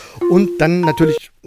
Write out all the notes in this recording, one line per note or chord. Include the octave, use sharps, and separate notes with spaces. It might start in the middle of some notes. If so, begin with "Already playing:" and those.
F4
A#5
A#4